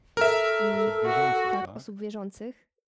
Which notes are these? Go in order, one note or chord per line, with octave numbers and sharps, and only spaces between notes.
A4 A#4 E5
F#4